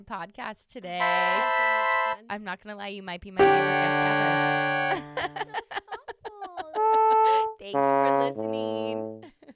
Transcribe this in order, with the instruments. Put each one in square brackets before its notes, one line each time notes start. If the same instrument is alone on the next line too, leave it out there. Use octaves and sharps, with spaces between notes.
[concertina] C5 E5 A5 B5 C6
[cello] D3 [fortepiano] G4 [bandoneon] C#5 F#5 G5
[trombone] A4
C#3
A2